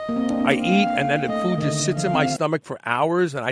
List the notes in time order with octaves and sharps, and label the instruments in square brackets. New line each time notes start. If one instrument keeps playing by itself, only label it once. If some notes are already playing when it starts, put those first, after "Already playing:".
Already playing: [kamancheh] D#5
[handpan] A#3
C4
D4
C4
[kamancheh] F5
[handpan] A3 [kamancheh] D#5
[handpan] A3
D#3
[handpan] D3 [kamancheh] D#5
[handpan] D3
[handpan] F3 [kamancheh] F5
[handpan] C4